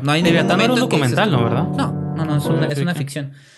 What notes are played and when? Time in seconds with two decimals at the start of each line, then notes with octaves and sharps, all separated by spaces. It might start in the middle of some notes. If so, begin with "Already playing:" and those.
0.22 C#3 E3 A#3
1.33 G1 F#2 D3 F#3
2.44 B2 A#3 C#4 E4 B4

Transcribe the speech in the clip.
No hay ningún un momento dices documental, ¿no? ¿Verdad? No, no, no, es una, sí, es una ficción.